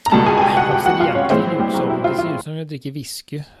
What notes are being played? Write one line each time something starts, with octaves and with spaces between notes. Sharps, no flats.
A#5
C#2 B2 G3 A4 A5
G#4 G#5
G#5
G4 G5
F#4 F#5
G4 G5
F#4 F#5
F4 F5
C#4 C#5
A2 E3 G#3 C4 C5
G3 G4
F#3 F#4
E4
F4
F4